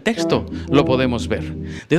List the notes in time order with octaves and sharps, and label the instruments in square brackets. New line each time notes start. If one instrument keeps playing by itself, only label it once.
[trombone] E3 [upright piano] G3
[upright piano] E2
E2
[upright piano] D#3 [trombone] E3
[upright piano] G3
E2
E2
D#3
G3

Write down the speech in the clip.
texto lo podemos ver. ¿De